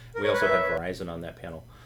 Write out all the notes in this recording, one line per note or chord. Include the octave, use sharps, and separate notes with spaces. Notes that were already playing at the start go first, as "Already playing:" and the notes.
A#4
C#5
B4
E5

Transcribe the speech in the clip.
We also had Verizon on that panel.